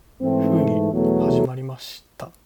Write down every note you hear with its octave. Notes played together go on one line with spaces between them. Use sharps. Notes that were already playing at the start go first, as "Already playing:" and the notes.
G#2 E3 A3 C4
E2 B2 F#3 A3